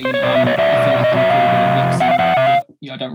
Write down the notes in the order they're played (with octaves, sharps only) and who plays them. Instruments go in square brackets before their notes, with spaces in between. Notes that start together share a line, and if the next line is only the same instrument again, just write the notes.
[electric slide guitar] C5
C#5
B2 C5 D5
E5
F#3
C#5 D#5
F#3 D5 E5
B2
B2
D#5
F#3 E5
B2 D#5 F5
F#3
C3
F3
F3 E5 F#5
F5
F3 E5 F#5
C3 E5
F5